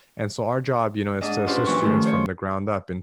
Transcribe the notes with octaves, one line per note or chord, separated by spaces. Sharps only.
G#2 D4 D#5
C#4 D4 F4 G4 B4 C5
F#2 A#2 E3 F#3 F4 C#6
D#3 F3 A3
C5 C#5